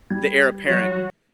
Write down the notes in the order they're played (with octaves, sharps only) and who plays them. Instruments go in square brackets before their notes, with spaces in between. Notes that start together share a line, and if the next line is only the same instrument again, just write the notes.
[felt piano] G3 [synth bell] G#6
[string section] F#3 [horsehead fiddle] F#4 [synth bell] C#5